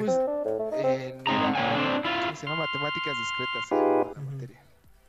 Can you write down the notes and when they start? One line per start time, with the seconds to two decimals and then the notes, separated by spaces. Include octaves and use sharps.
0.08 C4
0.27 D4
0.45 A2
0.59 A3
0.71 D#4
0.84 C4
1.27 G#3 C4 D#4 A#5
1.55 A#2 A3 C#5 G5 G#5
1.75 C4 D4
2.05 E4 F4
2.47 C6 F6
3.71 D#4 F4 G4 G#4 B4